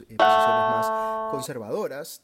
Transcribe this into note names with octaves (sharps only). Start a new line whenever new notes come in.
A3 F#5